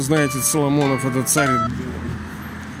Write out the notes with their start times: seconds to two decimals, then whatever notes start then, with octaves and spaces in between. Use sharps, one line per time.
0.16 D5
0.81 A3 D4 G4
1.37 F5
1.46 E5